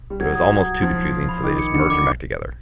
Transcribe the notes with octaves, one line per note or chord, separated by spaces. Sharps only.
G3
F#3 G#6
D#6
D#6
G#6
F3 G#6
C7
D#6
B5
D#3 D6
C#7
D3 C#7
D6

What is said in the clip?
but it was almost too confusing, so they just merged them back together.